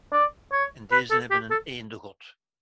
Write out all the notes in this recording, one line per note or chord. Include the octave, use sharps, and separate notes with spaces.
D5
C#5
B4
A4
G4
A4